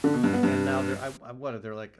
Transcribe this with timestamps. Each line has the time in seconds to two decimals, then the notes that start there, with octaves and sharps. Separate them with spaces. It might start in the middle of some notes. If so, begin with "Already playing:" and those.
0.04 D3
0.14 B2
0.24 G2
0.33 B3
0.43 G2